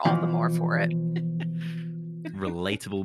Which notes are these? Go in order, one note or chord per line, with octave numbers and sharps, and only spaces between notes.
B2 E3 F3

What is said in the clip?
all the more for it. Relatable